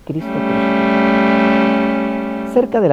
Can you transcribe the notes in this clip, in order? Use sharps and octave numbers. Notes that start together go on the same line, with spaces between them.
G3 A3 C#4